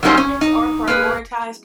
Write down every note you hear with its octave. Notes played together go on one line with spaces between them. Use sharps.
F#3 G3 A#3 C#4 D#4 C5
C#4
D#4
A#3 G#4 B4